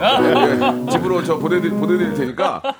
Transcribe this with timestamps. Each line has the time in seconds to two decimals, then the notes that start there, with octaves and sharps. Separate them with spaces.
0.17 B2 D#4 F#4 B4 D#5 F#5
0.47 B2
0.78 C#3
1.09 F#3
1.40 G#3
1.47 F#3
1.55 G#3
1.71 G#3
2.01 A#3